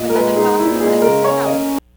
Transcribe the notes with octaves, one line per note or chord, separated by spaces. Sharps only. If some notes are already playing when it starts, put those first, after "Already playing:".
Already playing: A#2 D#5
A#4
G#3 B4
D#4 G#4
A#2 E4
G#3 G#4
C#3 A#4
C#4 C#5
C#4 D#5